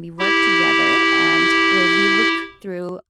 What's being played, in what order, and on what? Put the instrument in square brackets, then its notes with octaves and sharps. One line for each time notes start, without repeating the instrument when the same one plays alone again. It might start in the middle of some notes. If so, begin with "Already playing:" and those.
[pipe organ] E4 G4